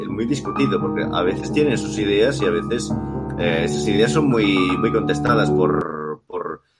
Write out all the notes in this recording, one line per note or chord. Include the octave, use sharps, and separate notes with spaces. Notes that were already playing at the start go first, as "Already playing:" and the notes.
Already playing: D#3 G#3 C#6
C#2
C3
D6
G#3 D#6
D#3
C#2
C3
G#3
D#3
C#2
C3
D6
G#3 D#6
D#3
C#2
C3
D2
F#3
D2
D3
D2 E6
D#6
F#3 D6
D#6
D2
D3
D2
F#3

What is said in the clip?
El muy discutido, porque a veces tienen sus ideas y a veces eh, esas ideas son muy, muy contestadas por, por,